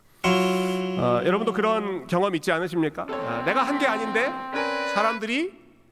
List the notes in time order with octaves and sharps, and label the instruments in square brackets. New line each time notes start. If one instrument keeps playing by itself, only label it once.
[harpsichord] F#3 E4 F4 C#6
[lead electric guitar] E2 C3 [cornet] C4 [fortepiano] A4 C#5
[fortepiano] C#4 A#4 G#5 [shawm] B4 [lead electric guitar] D5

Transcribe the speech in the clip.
어, 여러분도 그런 경험 있지 않으십니까? 아, 내가 한 게 아닌데 사람들이